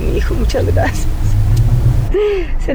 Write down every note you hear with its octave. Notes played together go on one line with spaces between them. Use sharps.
F#2
F#2
G#2
G#2
G#2
G#2
A#2
B2
B2
G#2